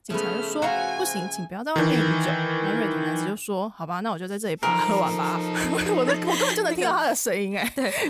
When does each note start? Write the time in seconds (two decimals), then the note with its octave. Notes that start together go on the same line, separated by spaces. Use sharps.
0.10 C#3 F3 A3 B3 F6
0.62 A3 F#4 C5 F5 G#5 A#5
1.76 D#3 E3
4.63 F3 D#4 A4 A#4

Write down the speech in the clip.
警察就说，不行，请不要在外面饮酒。那瑞典男子就说：“好吧，那我就在这里把它喝完吧。我的我根本就能听到他的声音、 哎，对，